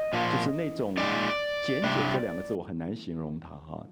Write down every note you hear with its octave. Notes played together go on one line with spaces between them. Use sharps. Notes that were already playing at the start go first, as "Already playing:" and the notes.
Already playing: D#5
A#2 F3 A#3
A#2 G#3 D#4 D5
C3 G3 D4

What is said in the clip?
就是那种“简简”这两个字，我很难形容它哈。